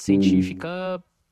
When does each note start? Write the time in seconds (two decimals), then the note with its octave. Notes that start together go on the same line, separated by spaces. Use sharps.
0.08 G2
0.26 F#2